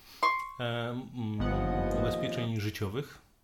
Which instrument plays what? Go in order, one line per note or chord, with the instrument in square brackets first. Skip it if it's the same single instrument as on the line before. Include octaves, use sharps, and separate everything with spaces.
[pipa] C6 C#6
[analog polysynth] G1 B3 F#5 [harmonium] D#2 F3 D#5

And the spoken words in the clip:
E, um, ubezpieczeń życiowych,